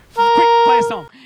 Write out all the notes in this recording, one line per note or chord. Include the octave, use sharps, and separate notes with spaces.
A#4